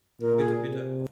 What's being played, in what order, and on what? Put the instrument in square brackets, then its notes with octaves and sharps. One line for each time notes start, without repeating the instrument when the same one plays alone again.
[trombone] A#2 [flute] A#4
[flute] G#4
[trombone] C3